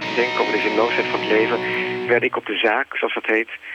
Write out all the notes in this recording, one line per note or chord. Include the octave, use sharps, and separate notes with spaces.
B2 D#4